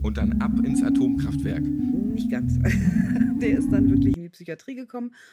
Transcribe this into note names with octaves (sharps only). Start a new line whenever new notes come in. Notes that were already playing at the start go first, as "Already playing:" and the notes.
Already playing: C#2
G#3 A#3
A#3 C4
B3 C#4
B3 C#4
D2 C#3 D4
C#4
C4 D4
B3 C#4
A#3 C4
A3 B3
E1 E2 B2
A3
F#3 G#3
F3 G3
A3 B3
A3 B3
A#3 C4
D4
C#4
C4 D4
G#1 F#2 C#3 B3 C#4